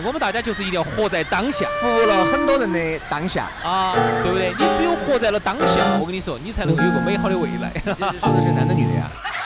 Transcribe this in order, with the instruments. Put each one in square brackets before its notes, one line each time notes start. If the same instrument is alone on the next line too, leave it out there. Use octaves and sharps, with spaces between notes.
[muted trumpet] D5
[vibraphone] E4 A#5
[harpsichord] A#2 D3 B3 G5
G#3 D#4 G4 C#5 F#5 G#5
F#2 C3 F3
C#2 G2 F4 D5 F#5
[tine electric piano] D3 E3
F3 A#3 G#5 F6 G#6
A#2 D3 A#3 G#5 A5